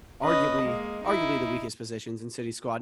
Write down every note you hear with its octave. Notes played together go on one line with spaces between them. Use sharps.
C#4 B4 D#5
G#3 A#3
D#4 E4